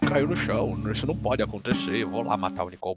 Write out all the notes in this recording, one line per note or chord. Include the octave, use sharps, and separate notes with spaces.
C#2 A2 C#3 D4
G3 C#4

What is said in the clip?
caiu no chão, isso não pode acontecer, eu vou lá matar o Nicole